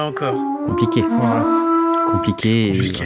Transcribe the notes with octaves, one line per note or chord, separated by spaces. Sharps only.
G4
C#4
D4
F4
E4
E4
A#3
A#3
D4
E4